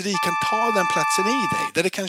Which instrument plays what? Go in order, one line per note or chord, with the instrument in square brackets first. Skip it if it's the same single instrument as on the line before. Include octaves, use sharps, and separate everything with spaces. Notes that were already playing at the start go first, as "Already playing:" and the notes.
[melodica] A5 D6